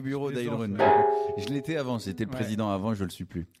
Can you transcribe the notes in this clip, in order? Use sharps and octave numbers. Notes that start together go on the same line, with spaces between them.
G4 G#4 C#5 E5 F#5 G#5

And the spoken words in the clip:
bureau d'Ailrun. ouais. Je l'étais avant, c'était le Ouais. président avant, je le suis plus.